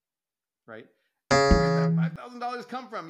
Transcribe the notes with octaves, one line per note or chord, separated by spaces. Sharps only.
C#3
E3